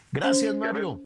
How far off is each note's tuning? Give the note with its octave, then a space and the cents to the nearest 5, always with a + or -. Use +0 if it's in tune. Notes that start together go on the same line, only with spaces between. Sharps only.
C#4 +25 C5 +15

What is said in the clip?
Gracias, Mario.